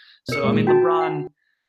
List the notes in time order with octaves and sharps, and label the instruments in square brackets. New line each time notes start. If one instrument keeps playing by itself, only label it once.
[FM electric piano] B2 C#7 [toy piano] A#4 D5
[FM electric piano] A#2 G#3
[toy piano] F#4 [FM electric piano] G5 A5
[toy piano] F#5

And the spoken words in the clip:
So I mean, LeBron,